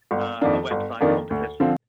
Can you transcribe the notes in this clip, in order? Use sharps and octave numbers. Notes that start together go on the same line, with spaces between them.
G1
F2 D#3 A#3 D4
G1
F2 D#3 A#3 D4
D2
D3 F3 C4